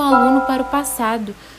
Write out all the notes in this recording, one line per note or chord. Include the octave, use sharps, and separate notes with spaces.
C5 F#5 G5 B5 E6 F6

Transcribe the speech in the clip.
aluno para o passado,